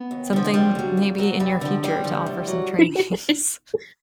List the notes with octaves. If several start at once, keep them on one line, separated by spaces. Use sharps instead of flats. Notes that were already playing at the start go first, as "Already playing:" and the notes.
Already playing: B3
D#2
D3 F3
G#3
F2 G3
D3 F#3
F2
D3 F#3
G2 G3
D3 F3
G2 G3
D3 F3
A2
F#3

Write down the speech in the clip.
Something maybe in your future to offer some trainings